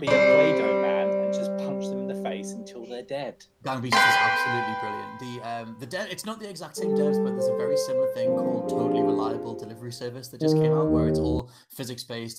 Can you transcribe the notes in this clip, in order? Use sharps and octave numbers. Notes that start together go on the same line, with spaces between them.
G3 C4
B4 G5 C6
G3 A4
C5
G2 F3 A#3 C4
F2 F3 D4 F4 G4 G#4
D#3
D#2